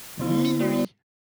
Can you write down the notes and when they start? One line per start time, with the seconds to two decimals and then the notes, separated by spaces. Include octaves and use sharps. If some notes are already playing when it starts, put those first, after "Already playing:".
0.19 D3 B3 E4
0.60 B3 F#4 D5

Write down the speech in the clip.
minuit.